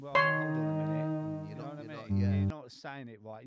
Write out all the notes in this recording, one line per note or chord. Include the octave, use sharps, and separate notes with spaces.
D#3 D#4 C#5 C6
G2